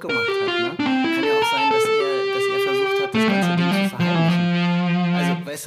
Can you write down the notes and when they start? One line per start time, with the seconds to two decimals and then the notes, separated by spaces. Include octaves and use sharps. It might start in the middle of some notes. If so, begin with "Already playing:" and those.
0.09 A#4
0.28 G4
0.48 F4
0.80 D4
0.86 C4
1.04 E4
1.23 A4
1.42 A#4
1.57 A4
1.71 A4
1.85 A4
2.00 G4
3.15 A3
3.28 G3
3.42 F3
3.57 F3
3.71 G3
4.00 F3
4.15 E3
4.28 F3